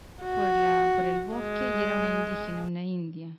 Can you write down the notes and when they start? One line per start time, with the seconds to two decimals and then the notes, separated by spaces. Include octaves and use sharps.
0.24 F#4
1.36 G#3